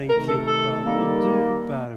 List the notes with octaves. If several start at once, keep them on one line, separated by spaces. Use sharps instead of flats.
C3 D#3 A3 A#4
A4
A4
D#3 G3 A#3